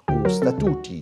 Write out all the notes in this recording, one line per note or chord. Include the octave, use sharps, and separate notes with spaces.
D2 G4
F#3 A#4
C3 A4
D2
F#4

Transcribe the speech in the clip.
aux statuti